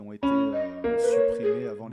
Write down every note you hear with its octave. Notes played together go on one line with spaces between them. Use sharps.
C#4 B5
D#5
A#3
B4
C#5
G#4